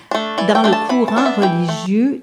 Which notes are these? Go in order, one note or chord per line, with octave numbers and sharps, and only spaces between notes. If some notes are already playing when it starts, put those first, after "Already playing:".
A3 D4
E3 D5
G5
A3 D4
A5
E3 B5
A5
B3 D4
E5
E3 G5
A3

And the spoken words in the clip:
dans le courant religieux,